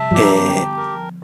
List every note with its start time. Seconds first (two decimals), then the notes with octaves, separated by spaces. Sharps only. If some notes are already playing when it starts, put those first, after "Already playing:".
Already playing: E5 A5
0.14 G4
0.21 A#5
0.35 G4
0.49 G5
0.56 G4
0.77 A#4